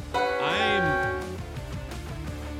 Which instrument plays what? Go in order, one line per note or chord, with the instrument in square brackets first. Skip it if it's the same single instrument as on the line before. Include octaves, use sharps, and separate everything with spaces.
[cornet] C#4 [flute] G4 [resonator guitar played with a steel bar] B4 F#5
[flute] F#4 [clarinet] G5